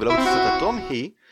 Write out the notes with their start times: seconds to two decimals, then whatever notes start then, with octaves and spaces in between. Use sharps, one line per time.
0.09 E4
0.17 C4
0.25 F#4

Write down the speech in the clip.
ולא בפצצת אטום היא